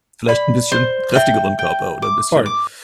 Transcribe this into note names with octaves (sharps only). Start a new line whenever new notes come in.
D5 B5
C5
E5 G5
G5
D6
D6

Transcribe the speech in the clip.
vielleicht ein bisschen kräftigeren Körper oder ein bisschen. Voll.